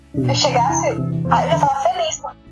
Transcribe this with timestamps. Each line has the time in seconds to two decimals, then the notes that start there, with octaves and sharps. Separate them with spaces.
0.14 E2 D4
0.42 C3 E3
0.69 E2 E4
0.98 C3 E3
1.25 E2 C5
1.52 D3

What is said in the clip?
uhum. eu chegasse, ah, eu já tava feliz por